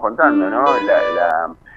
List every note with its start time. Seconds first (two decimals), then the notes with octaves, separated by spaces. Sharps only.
0.22 D4
0.66 B4
0.96 D5